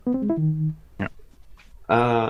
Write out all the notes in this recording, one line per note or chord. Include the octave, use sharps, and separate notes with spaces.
B3
C4
G#3
E4
D#3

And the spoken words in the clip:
Ja.